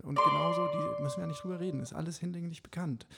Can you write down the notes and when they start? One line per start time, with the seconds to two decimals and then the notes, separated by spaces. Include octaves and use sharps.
0.16 D5 C6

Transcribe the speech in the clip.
Und genauso, die müssen wir ja nicht drüber reden, ist alles hinlänglich bekannt.